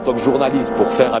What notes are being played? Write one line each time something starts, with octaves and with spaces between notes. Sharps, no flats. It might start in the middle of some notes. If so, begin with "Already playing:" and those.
Already playing: A2 E3 G3 A#3
D4
C4
C#4
C4
C4